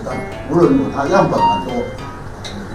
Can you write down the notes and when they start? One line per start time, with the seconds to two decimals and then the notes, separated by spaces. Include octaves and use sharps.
0.10 G3
0.32 A2
0.62 B3
1.06 F4
1.38 A#5
1.69 C5
1.98 C#3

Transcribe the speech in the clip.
但无论如何，他样本很多。